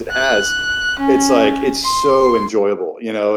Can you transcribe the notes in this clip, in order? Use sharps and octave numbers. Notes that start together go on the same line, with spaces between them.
F#6
C#4
C6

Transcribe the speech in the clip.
it has, it's like it's so enjoyable, you know.